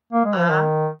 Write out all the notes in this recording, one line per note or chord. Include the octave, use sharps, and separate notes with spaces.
A#3
G#3
F3
D#3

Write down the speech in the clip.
a